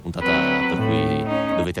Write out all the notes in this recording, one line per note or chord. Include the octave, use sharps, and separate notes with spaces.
F#3 C4 B4
A2
C#4 D#4